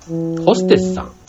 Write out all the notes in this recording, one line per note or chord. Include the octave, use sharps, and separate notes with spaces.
E3
F#3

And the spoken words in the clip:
ホステスさ